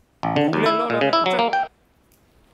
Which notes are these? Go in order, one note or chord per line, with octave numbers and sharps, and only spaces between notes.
A1
D3
D#2
E4
A#2
C#3
E4
F#3
A#3
G5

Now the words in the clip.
Googleenlo, lo van a encontrar.